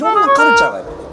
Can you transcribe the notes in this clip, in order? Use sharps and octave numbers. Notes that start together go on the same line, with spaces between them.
A4
G#4
C#5
A#4